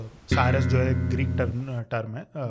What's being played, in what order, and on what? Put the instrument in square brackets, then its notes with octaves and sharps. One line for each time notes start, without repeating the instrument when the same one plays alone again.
[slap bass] F2 B2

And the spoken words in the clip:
साइरस जो है ग्रीक टर्म टर्म है